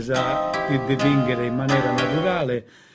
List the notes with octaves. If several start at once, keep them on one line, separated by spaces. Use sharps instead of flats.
F3 C4 D#4 E5
E4 G4
G#3 F4
B3 C4 D4 E4 G4 C#5
F#4 C#5 E5 F5 G5 G#5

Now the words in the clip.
di dingere in maniera naturale